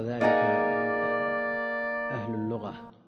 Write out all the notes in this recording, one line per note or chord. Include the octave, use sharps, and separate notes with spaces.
A#3 D#4 G#4 A#4 D5 F#5 A#5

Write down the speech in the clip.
ذلك أهل اللغة